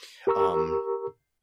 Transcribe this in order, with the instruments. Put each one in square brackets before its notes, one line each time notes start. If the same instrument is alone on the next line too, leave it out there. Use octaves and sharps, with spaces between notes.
[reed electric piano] G4 A#4 A#5 C#6 E6